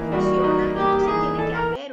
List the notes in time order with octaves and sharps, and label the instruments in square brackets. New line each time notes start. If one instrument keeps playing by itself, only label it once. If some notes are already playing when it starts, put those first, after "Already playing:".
Already playing: [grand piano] E3 A#3 D#4
[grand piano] G3 [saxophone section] F#4
[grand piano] D#4
[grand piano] A#3 [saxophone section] G4
[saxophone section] G4
[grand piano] E3 [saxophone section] G#4
[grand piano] E3 [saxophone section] A4
[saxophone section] A#4